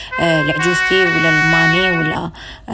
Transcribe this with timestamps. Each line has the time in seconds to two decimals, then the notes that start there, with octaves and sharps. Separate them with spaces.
0.12 C5
0.59 F#4
1.05 F#4